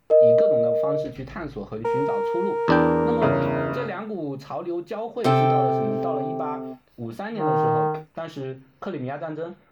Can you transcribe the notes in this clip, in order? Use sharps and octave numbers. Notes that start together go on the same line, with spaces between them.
A#4 D#5
A#4
E2 D4 G5
G1 C#3
C3 A4 G5
D#3